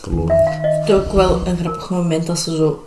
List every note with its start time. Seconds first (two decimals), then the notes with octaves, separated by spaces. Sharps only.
0.12 D#3
0.30 E5
0.47 F5
0.64 D#5
0.97 D3
1.06 D#3
1.16 E3
1.29 F3
1.42 E3
1.67 A#4